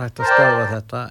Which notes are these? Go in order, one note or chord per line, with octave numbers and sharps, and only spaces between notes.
A#4 C5 D5 G5 A5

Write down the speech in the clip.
hægt að stöðva þetta